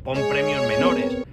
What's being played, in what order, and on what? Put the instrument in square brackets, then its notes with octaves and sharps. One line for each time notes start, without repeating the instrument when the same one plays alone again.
[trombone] G#3 [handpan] G#4 [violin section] C#5
[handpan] B3 C4 A#4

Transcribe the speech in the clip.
Pon premios menores.